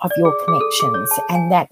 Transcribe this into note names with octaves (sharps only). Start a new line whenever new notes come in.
D5
G#4
G#4
A4
G#4
C#5
A5
G#5